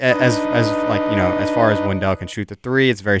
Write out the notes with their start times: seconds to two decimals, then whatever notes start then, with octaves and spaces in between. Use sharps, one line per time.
0.11 D4 D#4 B4 D#5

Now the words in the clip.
as as like you know as far as Wendell can shoot the three, it's very